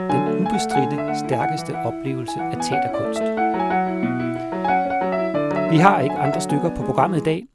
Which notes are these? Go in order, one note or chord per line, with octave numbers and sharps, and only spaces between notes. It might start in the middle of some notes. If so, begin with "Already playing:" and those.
Already playing: F#3
D3 G#5
A3
A3 G#5
F#5
A3
F#5
D3 G#5
D3
E5
A3 F#5
E4
G#5
E4 F#5
E3
E4 F#5
E4
E4
E4
G#5
E3 F#5
B3 G#5
C#4 F#5
E4
D5
A3
A3 E5
E4 F#5
F#3
G#5
F#3 F#5
E4
B2
E4
E4
F#3
G#5
C#4 F#5
C#4 F#5
F#3
E5
E4
D3 D5
F#3
E5
D3
F#5
F#3
D3 E5
G#5
D3 F#5
E5
F#3 F#5
B3 G#5
D4
G#3
E3
G#3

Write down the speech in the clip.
den ubestridte stærkeste oplevelse af teaterkunst. Vi har ikke andre stykker på programmet i dag,